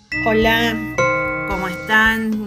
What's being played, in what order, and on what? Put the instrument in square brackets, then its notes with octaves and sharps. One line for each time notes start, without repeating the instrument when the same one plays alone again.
[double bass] B1 D#4 [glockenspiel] B6 E7
[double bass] D#3 [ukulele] C5 [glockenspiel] F6 C#7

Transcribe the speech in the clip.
Hola, ¿cómo están?